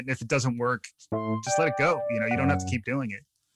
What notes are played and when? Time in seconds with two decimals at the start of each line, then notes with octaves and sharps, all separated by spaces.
1.12 A2 A3 C6
1.47 D5 G5
2.31 F#2 F#5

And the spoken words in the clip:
And if it doesn't work, just let it go. You know, you don't have to keep doing it.